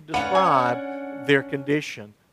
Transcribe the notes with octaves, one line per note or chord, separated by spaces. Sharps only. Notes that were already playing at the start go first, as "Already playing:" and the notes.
C#4 D4 B4 F5 F#5
G#5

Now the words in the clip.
describe their condition,